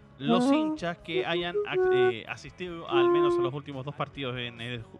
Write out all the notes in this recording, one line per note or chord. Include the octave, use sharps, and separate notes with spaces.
A#3
B3
C#4
D#4
F#4
F4
G#4
F#4
F4